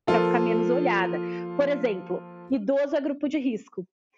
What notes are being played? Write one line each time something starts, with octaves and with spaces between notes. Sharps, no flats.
F3 A#3 F4 A4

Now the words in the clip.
fica menos olhada. Por exemplo, idoso é grupo de risco.